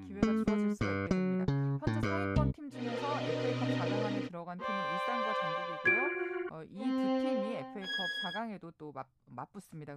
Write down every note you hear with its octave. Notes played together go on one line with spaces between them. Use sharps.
A3
G#3
G2
F#3
C#3
A2
G2
C2
B2 C4 D4 A#4 B4 D#5
C5 D5 G5
F4 F#4 G#6 D7
C4
G#6